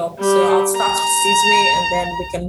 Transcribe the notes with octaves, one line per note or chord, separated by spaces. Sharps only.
G3
A#5